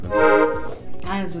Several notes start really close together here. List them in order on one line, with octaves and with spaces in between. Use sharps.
G#3 C5 D#4 A#4 G#4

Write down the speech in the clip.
könnte. Also